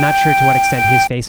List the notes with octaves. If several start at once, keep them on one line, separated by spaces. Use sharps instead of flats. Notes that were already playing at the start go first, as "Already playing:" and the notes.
Already playing: G5
G5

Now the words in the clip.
not sure to what extent his face